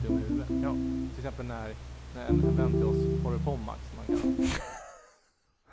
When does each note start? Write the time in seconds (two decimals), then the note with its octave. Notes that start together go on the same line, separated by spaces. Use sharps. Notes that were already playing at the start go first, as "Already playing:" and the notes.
Already playing: C2 B2
0.09 C4 E4
0.29 B3 D4
0.50 C4 E4
1.09 C2 B2
2.29 D2 D3 F3 D4 F4
2.43 E4 G4
2.58 E4 G4
2.73 E4 G4
3.48 C2 B2
4.09 D4 F4
4.24 C4 E4
4.38 C4 E4